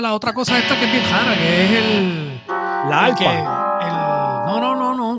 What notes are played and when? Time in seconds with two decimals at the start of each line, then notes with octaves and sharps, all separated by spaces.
0.48 F#3 A3
2.48 F3 F#3 F#4 G4
3.44 G3 G#3 C4 G#5
3.92 G3 A#3 D4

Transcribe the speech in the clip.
la otra cosa esta que es bien jara, que es el. la el alpa. que- el- no, no, no, no.